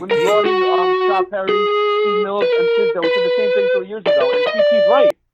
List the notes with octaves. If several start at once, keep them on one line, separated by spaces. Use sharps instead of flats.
A#4
G#4
F#4
G#4
B4
A#4
B4
D5
B4
B4
D#5
D5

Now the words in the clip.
when we thing. brought in um, Scott Perry, Steve Mills, and Fizdale. We said the same thing three years ago. And CP's right.